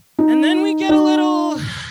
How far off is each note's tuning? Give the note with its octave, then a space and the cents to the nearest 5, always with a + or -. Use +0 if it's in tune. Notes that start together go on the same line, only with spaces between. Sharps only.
D#4 +0
D#4 -40